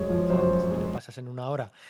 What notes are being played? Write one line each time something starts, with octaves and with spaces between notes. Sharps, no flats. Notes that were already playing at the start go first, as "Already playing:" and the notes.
Already playing: F#2 G#3 C#5
F3
F#2 C5
F#2
G#3